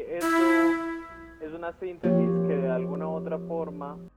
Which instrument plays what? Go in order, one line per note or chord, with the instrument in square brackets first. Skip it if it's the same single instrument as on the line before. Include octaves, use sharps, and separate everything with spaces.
[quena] E4
[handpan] F3 A#3 F4 G4 C#5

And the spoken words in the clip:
eso es una síntesis que de alguna u otra forma